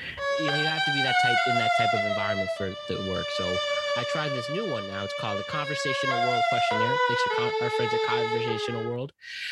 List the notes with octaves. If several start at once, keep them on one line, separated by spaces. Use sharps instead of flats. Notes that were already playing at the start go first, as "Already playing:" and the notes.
C#5
G5
G5
F#5
F5
E5
D5
D5
C#5
F5
B4
A4
G#4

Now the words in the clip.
you have to be that type in that type of environment for the work. So I tried this new one now. It's called the Conversational World Questionnaire. Thanks to con- our friends at Conversational World.